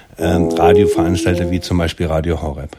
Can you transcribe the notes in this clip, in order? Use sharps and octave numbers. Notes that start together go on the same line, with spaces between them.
E2
G#4
E4
F3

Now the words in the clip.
ähm, Radioveranstalter wie zum Beispiel Radio Horeb.